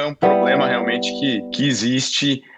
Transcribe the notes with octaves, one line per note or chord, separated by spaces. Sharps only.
G3 B3 E4